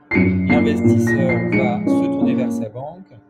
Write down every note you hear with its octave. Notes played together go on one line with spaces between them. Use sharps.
C7
F#2 C#7
A#3 C7
A#2
A#6
F3
C7
G#3 C#7
C#4
A#3